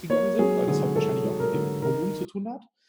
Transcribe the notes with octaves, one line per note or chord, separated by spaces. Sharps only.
A#3 C#5
F#3 G#4
D3 G#4
D3 A4
F#3
A#4
D3
D#3 A#4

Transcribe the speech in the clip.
gegangen sind, weil das halt wahrscheinlich auch mit dem Volumen zu tun hat,